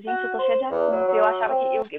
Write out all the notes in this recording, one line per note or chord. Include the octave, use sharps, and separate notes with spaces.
F#4
C5
E2
F#3
F#3
C4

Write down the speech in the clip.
Gente, eu tô cheia de assunto. Eu achava que. Eu,